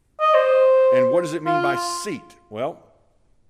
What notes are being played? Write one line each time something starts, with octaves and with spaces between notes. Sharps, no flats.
D#5
C5
F4